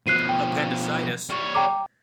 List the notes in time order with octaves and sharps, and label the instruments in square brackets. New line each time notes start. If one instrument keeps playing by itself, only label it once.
[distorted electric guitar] B2 F3 [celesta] F#6 C7 D#7
[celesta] G5
[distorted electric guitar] G3 C#5
[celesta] G5 A#5 D6